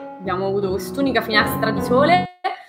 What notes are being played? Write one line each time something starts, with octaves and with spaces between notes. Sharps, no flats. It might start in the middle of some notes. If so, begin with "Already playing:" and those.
Already playing: C#4
E2 C3 F3
E2 B2 F#3
E2 B2 F#3
C#4
G1 F#2 C#3 C4
G1 F#2 C#3 B3